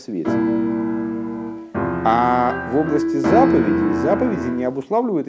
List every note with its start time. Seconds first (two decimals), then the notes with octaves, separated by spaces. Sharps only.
0.25 C2 A#2 G3 A#3 E4
1.75 E2 C3 F3 F4
2.49 G4
2.86 E4
3.24 F1 E2 C3 F3 A#3 E4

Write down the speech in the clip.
свете. А в области заповедей, заповеди не обуславливают